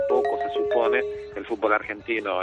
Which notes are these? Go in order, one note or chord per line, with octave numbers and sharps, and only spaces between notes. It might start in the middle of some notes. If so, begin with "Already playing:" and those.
Already playing: C#5
G#4
F5
F5
G#4
D#5
G#4